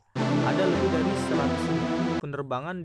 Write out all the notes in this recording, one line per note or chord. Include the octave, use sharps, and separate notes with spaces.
C3 E3 A3 D4
F2 C3 G3 C4
F2 E3 B3 E4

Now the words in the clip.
Ada lebih dari 100 ribu penerbangan